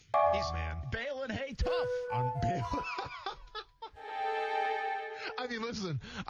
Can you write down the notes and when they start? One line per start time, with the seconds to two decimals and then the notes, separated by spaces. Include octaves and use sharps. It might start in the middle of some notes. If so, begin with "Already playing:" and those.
0.14 D5 E5 F#5 G#5 C#6 D6
1.63 B4
2.10 A5
2.35 F5
2.61 B5
3.99 G#4 A4 D#5 G5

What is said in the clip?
Oh He's man, bailing hay tough. on bail. I mean, listen,